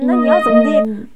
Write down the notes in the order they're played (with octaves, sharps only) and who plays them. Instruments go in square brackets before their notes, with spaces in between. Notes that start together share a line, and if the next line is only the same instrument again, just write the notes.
[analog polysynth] D#5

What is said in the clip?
那你要怎么地？